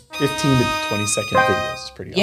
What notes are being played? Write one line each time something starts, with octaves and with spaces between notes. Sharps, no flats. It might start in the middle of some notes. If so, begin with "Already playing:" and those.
D#4 D#6
C5 D#5 G5